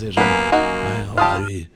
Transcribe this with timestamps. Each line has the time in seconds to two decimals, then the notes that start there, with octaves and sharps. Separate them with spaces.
0.17 F#2 A#3 B3 B4
0.52 A#3 D#4 F#4
1.18 G3 F4 G4 A5 D#6 F6